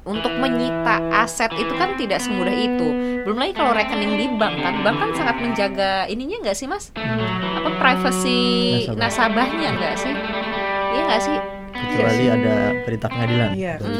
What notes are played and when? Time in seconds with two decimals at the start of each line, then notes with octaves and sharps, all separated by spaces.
0.16 E3
1.51 E3
1.74 C4
2.19 B3
3.56 A3
3.74 C4
3.90 D4
4.03 C4
4.07 D4
4.41 D3
4.58 C3
4.75 D3
4.93 E3
5.15 C3
5.38 C3
6.97 A3
7.20 F#3
7.43 E3
7.66 F#3
9.02 G3
9.12 A3
9.21 G3
9.30 A3
9.40 G3
9.49 A3
9.58 G3
9.68 A3
9.77 G3
9.87 A3
9.96 G3
10.05 A3
10.15 G3
10.24 A3
10.33 G3
10.42 A3
10.52 G3
11.75 B3
13.11 C4
13.28 D4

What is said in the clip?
Untuk menyita aset itu kan tidak semudah itu. Belum lagi kalau rekening di bank kan, bank kan sangat menjaga ininya nggak sih Mas? Hmm. Apa privacy Nasabah. nasabahnya Ya. nggak sih? Iya nggak sih? kecuali sih. ada perintah pengadilan Iya, Hmm.